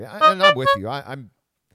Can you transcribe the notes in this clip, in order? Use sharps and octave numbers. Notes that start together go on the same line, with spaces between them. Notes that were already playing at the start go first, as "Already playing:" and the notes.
D#5
D5
C#5